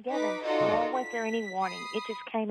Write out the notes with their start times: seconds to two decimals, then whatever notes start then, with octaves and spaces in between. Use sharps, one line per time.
0.11 D#4 B4 D6 B6
0.41 D#4 F4 F#4 A4 D5 D#5
0.95 B6
1.59 B5 D#6 C7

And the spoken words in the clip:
given, Huh. nor was there any warning. It just came